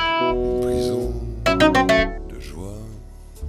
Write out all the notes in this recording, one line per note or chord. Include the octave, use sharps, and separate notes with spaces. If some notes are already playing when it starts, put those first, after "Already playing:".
Already playing: E4
B2
F#2 E4
D#4
C4
A3